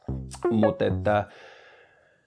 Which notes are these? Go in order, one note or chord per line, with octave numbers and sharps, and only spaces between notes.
C2
F4
C#5
F#2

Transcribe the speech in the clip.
Mutta että